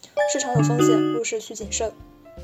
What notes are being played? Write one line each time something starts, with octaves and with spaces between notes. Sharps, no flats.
D5 G#5 A6
D3 D4
D#4 F#4 D#6 F#7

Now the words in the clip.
市场有风险，入市需谨慎。